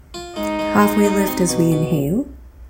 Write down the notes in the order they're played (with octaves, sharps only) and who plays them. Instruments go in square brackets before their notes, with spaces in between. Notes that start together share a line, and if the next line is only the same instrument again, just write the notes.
[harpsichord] F4
[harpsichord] G#3 [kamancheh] D#4
[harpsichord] G#3
G#3
G#3
C4
B2
B2